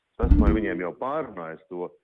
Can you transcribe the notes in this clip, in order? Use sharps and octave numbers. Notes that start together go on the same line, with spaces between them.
C#4
D4
A#3
E4